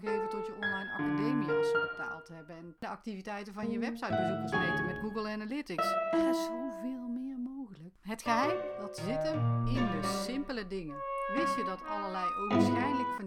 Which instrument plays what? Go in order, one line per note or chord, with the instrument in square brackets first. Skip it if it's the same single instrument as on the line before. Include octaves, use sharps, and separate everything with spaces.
[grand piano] A4
G#6
D3
A#4
F6
[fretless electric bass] A#3
[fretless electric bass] A2 D#3 [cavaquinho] E5 F#5
[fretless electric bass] A1 D2 [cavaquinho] G#4 C#5 G#5
[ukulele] E5
E4
[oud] D4
F#4 C5
D#3
A#2
G3 C#4 F4
G3 C#4 F#4
[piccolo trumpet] C#5
[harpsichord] C#4
[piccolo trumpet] D#4
D#6
[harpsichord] G#2 B3 E4 [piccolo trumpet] B4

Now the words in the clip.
geven tot je online academie als ze betaald hebben en de activiteiten van je websitebezoekers meten met Google Analytics. Er is zoveel meer mogelijk. Het geheim, dat zit hem in de simpele dingen. Wist je dat allerlei ogenschijnlijk van